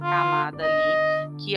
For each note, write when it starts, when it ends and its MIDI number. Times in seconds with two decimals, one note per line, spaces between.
0.03 0.41 65
0.62 1.22 75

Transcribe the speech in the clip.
camada ali, que